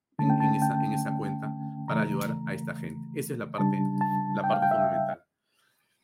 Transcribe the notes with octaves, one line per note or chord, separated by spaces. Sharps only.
D3 A3 C#4 A5
G5
A5
G5
C#3 E3 A3 A#5
C#3 G3 D4 A5
A5
G5
F5
G5
E5